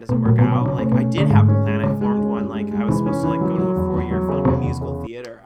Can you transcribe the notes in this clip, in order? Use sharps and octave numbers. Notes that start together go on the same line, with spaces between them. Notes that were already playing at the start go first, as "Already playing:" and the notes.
B2 A3
A#2 F#3
B2
F#3
B2
C#3 C#4
C3 A3
B2
C#4
D3 A3
G#2 G#3
C#4
G#3
C#3 G#3
G#3
C#4
G2
G#3
G#3
C3 E3
C#4
E3
F#3
F#3
E2
E2
F#3
C#3
E2 C3
E2
C#3